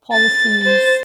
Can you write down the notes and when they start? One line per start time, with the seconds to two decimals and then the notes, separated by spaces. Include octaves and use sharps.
0.13 A6
0.63 C5 A6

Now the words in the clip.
policies